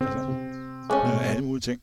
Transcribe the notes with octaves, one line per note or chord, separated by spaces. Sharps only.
C#3 C4
C3
G#3 A3 C#4
B2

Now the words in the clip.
Altså, øh, alle mulige ting.